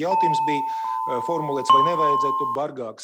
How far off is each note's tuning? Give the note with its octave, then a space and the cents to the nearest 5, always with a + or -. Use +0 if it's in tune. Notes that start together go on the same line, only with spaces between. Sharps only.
A5 +25
B5 +40
C6 +25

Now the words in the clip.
jautājums bija eh, formulēts, vai nevajadzētu bargāk